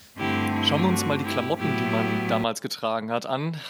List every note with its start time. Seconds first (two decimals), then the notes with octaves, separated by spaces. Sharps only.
0.18 G2 D3 A3 C4 E4 G4
0.54 E4
0.89 F#4
1.24 E4 G4
1.59 A2 F#3 B3 E4 G4